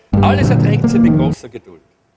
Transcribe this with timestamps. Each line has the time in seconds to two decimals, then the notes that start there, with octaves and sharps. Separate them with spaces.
0.13 G2 G3
0.41 A#2 D3 D#3 F#3
0.84 A#3
1.03 F1 D#3